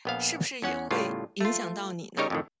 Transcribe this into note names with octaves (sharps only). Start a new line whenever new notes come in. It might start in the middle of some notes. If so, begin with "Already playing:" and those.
A#1 B3 F5
E2 C#4 F#5
A2 C#3 G3 F4
A3 F4
C#3 G3 D#4 A#4 C#5
F2 A2 D#3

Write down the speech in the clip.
是不是也会影响到你呢？